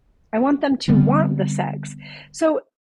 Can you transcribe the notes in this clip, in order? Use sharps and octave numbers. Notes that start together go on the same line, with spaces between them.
D3 G3 B3 C4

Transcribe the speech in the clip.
I want them to want the sex. So